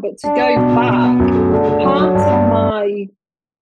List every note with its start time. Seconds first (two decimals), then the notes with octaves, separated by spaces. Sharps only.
0.24 D4
0.40 D4
0.56 B2
0.72 B2
0.87 B2
1.04 B3
1.20 F#2
1.36 A3
1.51 D3
1.68 D3
1.83 F#3
1.99 F#3
2.15 G2
2.31 B3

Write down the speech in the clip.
But to go back part of my